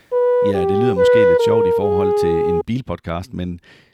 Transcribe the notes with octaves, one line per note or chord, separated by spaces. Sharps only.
B4
G4
B4
A#4
G#4